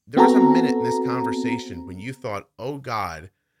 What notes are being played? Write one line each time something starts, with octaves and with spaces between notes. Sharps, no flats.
B3 C4 F#4 A4 A#5